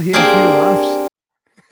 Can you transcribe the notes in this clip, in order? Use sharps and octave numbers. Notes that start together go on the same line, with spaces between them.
A#3 C4 D4 G4 G#4 A#4